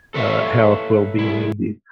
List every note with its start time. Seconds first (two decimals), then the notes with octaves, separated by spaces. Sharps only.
0.14 A4 B4 C#5 D5 E5 F5
1.18 C2 E4